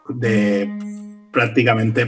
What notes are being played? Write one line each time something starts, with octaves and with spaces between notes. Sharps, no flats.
G#3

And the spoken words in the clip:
de prácticamente